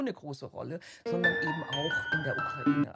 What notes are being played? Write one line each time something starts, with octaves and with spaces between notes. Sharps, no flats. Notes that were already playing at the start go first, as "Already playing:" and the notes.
A#3
A6
A#5
G7
F#6
G6
E6
D3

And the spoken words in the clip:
eine große Rolle, sondern eben auch in der Ukraine.